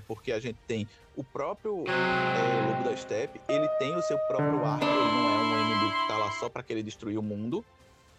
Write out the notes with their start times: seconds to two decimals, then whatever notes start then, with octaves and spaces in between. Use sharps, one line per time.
1.88 C3 F#3 G#3 C4
3.49 D#5
4.39 D3
4.82 D4 E4 C6